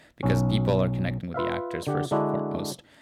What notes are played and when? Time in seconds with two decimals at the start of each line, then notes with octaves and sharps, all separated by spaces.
0.23 B1 C#4
1.34 F4 B4 E5 F5
1.87 D3 G4 F#5
2.11 D3 G#3 D4 E4 F#4